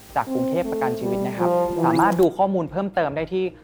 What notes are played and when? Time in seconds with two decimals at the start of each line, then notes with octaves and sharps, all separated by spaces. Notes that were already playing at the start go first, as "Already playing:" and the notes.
0.27 C4
0.65 A3
1.02 G3
1.39 F3
1.77 E3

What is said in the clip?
จากกรุงเทพประกันชีวิตนะครับสามารถดูข้อมูลเพิ่มเติมได้ที่